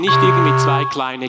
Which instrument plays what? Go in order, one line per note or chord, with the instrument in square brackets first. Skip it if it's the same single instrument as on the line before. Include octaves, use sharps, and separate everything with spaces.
[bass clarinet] C3 [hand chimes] C#6 G#6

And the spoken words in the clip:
nicht irgendwie zwei kleine